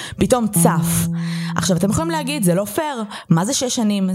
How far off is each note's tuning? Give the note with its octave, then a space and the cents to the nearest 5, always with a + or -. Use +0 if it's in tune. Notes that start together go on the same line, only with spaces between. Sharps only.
E3 +35